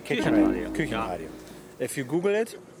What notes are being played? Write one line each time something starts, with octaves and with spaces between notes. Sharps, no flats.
G#1 D#4